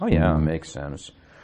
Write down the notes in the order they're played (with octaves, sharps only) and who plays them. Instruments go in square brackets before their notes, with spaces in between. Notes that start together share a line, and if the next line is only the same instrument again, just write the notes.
[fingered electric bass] D#2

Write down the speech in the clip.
Oh yeah, makes sense.